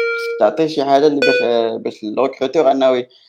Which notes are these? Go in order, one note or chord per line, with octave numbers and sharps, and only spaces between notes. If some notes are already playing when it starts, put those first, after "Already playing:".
Already playing: A#4
B4